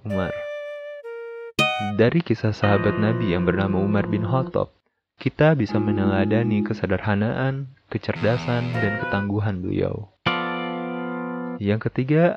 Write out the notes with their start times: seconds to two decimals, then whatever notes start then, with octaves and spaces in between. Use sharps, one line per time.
0.10 D5
1.04 A#4
1.59 D#5 F#5
2.64 E3 F3 D#5
5.69 G#3 D#4 F4
8.16 E2
8.73 B2 F3 A#4
8.99 B4
10.26 F3 B3 F4 A4 D5